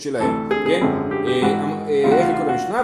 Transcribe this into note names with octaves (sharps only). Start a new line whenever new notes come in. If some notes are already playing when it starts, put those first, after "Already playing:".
D2 C3 E3 A4
G#4
G#4
G#1 F#2 D3 F3 G#3
G4
G4
G#1 G#2 E3 G#3 F#4
D2 C3 D#3 G3 F4
F#4
F4
F4
F#4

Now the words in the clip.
שלהם, כן? אה, המ- אה, איך לקרוא את המשנה,